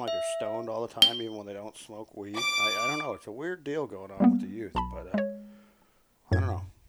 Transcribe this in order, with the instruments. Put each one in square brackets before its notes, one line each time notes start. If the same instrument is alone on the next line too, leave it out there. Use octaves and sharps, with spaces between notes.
[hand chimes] E5
[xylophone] G7
[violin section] D6
[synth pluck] G3 A#3 B3
B1 A5 B5
G#3 C#5
F#2 A2 G#6